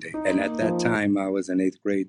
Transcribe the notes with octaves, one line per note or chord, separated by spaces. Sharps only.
D#4
A#3
F3